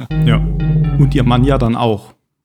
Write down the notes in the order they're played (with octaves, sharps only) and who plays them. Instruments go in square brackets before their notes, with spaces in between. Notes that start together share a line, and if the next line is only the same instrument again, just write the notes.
[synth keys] G1 [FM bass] D#3
[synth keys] G1
[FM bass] E3
[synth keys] C#3
[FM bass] D#3
[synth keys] G1
[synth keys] G1 [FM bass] D3
[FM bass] C#3
[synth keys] G1 [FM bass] D3
[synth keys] F#2
G1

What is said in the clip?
ja. Und ihr Mann ja dann auch.